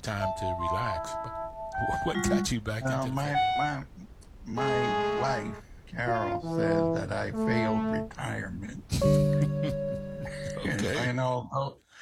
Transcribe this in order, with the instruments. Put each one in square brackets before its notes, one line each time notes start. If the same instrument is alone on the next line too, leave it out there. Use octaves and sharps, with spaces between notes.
[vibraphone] E5 A5
[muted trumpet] C6
E4
G5
[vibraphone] G3 G#3 F4 [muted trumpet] F#4
[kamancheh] F#5
[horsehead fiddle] G#3 A3 [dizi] G#4 [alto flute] G#5
[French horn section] F4
E3
A3
[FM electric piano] D3 G3 C#5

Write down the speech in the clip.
time to relax. But what got you back uh, into my my my wife Carol says that I failed retirement. okay. and although,